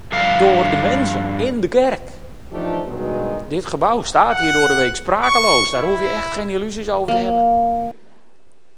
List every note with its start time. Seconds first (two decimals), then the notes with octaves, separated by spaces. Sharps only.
0.12 G2 F3 D4 A4 F5
2.52 E3 F3 A3 D4 D#4 G4
2.86 G2 B2 D#3 F#3 G#3
4.29 F#5
5.23 C#6
5.76 E4
7.08 A#3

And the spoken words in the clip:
door de mensen in de kerk. Dit gebouw staat hier door de week sprakeloos. Daar hoef je echt geen illusies over te hebben.